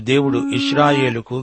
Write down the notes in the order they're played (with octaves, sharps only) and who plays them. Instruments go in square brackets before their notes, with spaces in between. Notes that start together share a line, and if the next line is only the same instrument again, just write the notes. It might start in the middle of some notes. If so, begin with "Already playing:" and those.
[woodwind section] C#4
D4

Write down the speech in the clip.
దేవుడు ఇస్రాయేలుకు